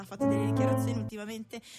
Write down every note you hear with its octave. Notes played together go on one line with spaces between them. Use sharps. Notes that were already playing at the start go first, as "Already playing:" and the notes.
A2 C#4
C4